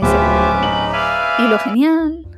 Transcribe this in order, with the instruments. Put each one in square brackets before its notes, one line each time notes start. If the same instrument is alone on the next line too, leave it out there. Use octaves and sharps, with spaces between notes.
[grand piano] D1 [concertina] C#4 B4 D6 [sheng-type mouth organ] F4 G4 E5
[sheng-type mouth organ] D#4 [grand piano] F#7
[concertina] B4 E5 G#5 [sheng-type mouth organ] D5 F5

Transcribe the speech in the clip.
ese punto. Y lo genial